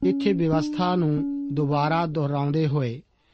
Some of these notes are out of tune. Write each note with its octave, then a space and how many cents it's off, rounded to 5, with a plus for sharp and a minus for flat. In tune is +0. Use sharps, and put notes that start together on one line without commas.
C#4 +5
D4 +35
C#4 +30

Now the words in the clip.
ਇੱਥੇ ਵਿਵਸਥਾ ਨੂੰ ਦੁਬਾਰਾ ਦੁਹਰਾਉਂਦੇ ਹੋਏ